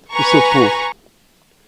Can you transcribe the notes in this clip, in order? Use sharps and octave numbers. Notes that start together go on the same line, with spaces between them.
B4 G#5 A#5 C#6